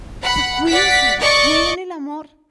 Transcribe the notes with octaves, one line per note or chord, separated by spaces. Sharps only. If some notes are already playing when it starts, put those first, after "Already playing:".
F#5 B5
D5 F#5 B6
D5 D#5 C#6 D6